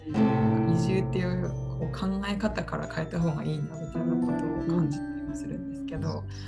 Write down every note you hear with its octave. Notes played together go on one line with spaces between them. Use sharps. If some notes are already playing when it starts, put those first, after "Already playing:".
A2 C3 A3
E3 F3 B3 E4
D4 E4
C#4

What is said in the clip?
うん、移住っていうこう考え方から変えた方がいいなみたいなことを感じたりもするんですけど、